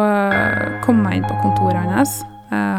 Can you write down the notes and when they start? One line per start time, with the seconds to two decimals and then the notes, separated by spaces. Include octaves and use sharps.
0.31 G#2 G#6 C7
1.24 G#5